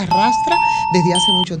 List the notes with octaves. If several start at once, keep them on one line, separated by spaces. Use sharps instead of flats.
A5
A#5
G7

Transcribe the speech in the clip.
arrastra desde hace mucho